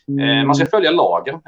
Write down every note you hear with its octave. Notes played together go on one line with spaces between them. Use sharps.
C#3